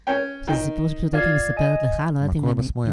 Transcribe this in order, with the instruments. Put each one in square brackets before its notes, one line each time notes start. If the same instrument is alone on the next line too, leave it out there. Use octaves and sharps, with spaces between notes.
[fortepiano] C#4 C#5 G5
D#3 G5
[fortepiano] F4 [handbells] D5 F5 G#6
[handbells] D#5 G#5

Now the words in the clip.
שזה סיפור שפשוט הייתי מספרת לך, לא יודעת אם אני-?